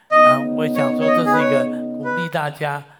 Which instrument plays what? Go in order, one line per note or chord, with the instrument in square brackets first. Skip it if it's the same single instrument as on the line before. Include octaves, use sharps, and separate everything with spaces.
[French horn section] C#3 B3 D#4 [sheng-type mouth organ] D#5
[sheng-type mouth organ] C#5
C#5
D#5
G#4
B4
C#5
B4